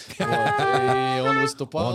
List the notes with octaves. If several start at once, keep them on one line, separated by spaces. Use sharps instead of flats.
G#4
G4
A4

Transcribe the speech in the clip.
Вот. И он выступал...